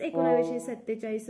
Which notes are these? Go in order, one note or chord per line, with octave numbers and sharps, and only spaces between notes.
E3